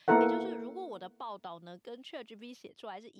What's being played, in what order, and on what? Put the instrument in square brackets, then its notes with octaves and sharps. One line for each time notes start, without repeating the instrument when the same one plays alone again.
[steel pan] A#3 B3 E4 A4 A#4 F#5